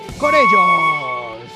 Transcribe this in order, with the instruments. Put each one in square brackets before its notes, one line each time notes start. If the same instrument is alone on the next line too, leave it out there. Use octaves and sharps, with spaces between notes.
[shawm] C#6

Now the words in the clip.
con ellos.